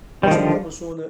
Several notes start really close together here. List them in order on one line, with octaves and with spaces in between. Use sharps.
G3 D#3 F3 D3